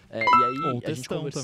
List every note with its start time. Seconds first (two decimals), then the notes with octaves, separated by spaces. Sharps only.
0.21 C7
0.27 B5
0.33 E6